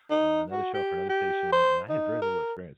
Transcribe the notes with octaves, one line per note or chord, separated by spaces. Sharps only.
D#4
F#4
G4
G4
C5
D#4
A#4